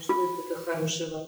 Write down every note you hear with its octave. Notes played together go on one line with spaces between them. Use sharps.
F4